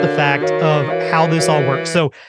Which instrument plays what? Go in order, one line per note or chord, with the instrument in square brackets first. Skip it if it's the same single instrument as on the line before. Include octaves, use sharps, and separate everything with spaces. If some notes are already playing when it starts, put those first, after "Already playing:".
Already playing: [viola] D3 [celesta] F#4 A#4 C#5 F5
[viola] D#3 [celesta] F#4 A#4 C#5 F5
[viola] E3 [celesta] F#4 A#4 C#5 F5
[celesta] F#4 A#4 C#5 F5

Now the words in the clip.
the fact of how this all works. So